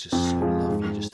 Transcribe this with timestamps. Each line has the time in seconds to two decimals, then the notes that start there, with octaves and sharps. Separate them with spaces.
0.12 F2
0.40 F3 G#3
0.70 G#2